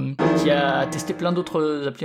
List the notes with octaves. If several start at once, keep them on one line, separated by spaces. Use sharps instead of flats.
E2 D#3 F3 E4 G#4 A#4